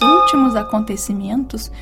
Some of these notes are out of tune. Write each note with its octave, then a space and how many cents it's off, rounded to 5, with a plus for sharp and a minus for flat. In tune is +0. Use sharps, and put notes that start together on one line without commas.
C5 +0 G#5 +0 D#6 -25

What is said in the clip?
últimos acontecimentos,